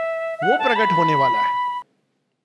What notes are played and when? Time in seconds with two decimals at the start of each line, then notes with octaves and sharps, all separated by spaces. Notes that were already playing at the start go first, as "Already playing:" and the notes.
Already playing: E5
0.38 E5
0.43 F#5
0.59 A5
0.76 B5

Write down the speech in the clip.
वो प्रकट होने वाला है।